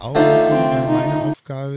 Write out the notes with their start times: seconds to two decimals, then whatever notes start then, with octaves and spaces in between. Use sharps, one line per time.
0.15 D3 A3 D4 D#4 F4 C5
0.52 C4
0.87 D#4